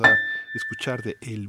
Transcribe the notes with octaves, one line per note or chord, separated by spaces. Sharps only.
A6